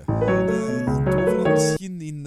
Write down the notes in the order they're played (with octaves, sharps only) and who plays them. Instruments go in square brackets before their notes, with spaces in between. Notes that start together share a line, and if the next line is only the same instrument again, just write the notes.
[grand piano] A1
B4
F#3 C#5
A3
B2
C#2
F#3 C#5
C#5
A3 B4
D#3 C#5